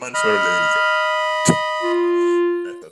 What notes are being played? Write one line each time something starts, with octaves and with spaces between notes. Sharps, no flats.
D#5 B5 F6
F4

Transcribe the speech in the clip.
mann sem var á leðin í gegn. Þetta